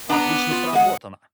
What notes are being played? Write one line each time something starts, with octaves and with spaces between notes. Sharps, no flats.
B3 D4 A#5
F4
G#3 F#5